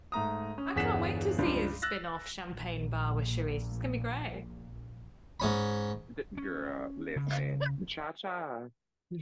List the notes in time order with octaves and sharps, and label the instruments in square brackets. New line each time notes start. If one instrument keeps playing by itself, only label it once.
[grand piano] G#2 A3 A#5 D#6
C#4
G1 E2 G#4 F#5 B6 E7
C#2 G2 F3 G3 G#3
E6 F#6 A6 A#6
[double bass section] A#1 A#2
[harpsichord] G#2 C#4 B5
[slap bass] C#4
C#3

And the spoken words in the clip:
I can't wait to see his spin off Champagne Bar with Charrisse. It's going to be great. Girl, listen, Cha Cha.